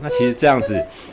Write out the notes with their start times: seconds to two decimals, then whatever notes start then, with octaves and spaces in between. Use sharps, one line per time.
0.08 B4
0.61 C#5
0.73 E5